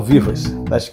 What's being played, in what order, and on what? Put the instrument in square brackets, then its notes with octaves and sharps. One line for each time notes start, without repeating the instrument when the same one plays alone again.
[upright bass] G#3
B2 D#3
B1
F2